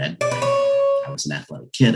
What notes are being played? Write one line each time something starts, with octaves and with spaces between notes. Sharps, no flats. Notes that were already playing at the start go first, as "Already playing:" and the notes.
D5
B4
C#5